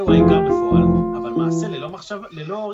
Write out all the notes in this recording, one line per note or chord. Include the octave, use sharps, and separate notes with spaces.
F1 F2 E3 G#4
F4
G4
F4
F1 F2 E3
E3